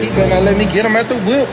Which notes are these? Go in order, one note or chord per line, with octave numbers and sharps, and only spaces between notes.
C2 A#2 D3 F#3 A#3 A4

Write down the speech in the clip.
He better not let me get him at the whip.